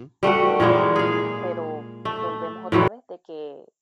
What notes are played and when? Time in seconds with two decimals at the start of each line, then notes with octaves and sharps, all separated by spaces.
0.23 G3 A3 F#4 F#5
0.60 A#2 E3 G#3 A#3
0.96 G#4 F5
2.05 A3
2.72 A2 E3 F#3 G#3